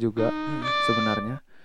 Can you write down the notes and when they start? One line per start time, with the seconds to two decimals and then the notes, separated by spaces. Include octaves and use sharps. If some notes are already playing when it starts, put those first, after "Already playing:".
0.17 D#4
0.63 D5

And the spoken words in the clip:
juga Hmm. sebenarnya.